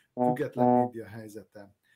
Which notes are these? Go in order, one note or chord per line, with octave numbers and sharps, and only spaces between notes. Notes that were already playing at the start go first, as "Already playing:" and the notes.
B2
B2